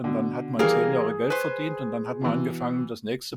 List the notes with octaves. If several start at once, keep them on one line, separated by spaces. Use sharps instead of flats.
B2 D3
E3 G3 A#3 G#4 A#4 F5
B4 C5 G#5
B2 E3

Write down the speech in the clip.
Und dann hat man zehn Jahre Geld verdient und dann hat man angefangen, das nächste